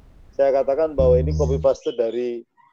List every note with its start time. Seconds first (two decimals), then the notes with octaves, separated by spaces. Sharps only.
0.99 D#2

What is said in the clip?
saya katakan bahwa ini copy paste dari